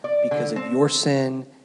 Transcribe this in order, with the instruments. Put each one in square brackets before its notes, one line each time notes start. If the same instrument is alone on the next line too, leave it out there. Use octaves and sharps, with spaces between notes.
[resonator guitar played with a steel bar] D5
D3
C4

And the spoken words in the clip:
because of your sin